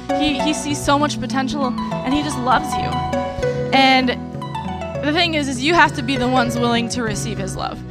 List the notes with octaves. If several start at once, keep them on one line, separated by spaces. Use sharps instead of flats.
C#4 C#5 F#5
F#3 E5 A5
B2
A3
A3
A3 C#6
B5
E3 E5 A5
F#5 B5
C#3
A5 C#6
E3 F#5 B5
F#5 B5
C#3
F#5 B5
B3 C#5 F#5
C#3 B4
B3 C#5
B3
C#3
B5
A5
F#3 F#5
E5
C#3 C#5
C#3
C#3
C#3
C#3 B4
C#5
C#3
C#5
F#3
C#3
C#3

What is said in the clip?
He, he sees so much potential and he just loves you. And the thing is is you have to be the ones willing to receive his love.